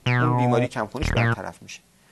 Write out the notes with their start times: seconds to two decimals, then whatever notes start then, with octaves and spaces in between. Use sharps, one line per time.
0.06 B2
1.02 D#1
1.16 A#2